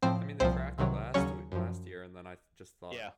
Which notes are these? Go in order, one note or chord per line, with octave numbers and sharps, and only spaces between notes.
A2 F3 C4 C5
C2 A#2 F3 C4 C5
C2 C3 D#3 F#3
D#2 C#3 F#3 C#4 C#5
F#2 F3